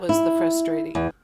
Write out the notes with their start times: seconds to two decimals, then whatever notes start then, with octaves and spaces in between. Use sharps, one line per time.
0.09 E4
0.95 E2